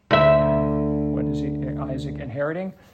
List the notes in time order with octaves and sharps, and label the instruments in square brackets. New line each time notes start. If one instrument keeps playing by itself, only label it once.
[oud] D2 E5